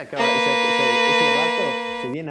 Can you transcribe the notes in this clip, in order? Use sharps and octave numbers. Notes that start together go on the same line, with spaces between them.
A#3 B4